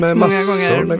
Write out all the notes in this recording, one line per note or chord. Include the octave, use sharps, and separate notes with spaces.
G4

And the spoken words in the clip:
med många gånger. med